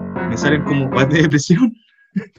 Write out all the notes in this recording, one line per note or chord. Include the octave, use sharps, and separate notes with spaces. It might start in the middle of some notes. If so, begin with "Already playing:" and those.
Already playing: F#1
F2 F#3
F#1 F3
C#3 G#3
F2 G3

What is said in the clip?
me salen como weas de depresión,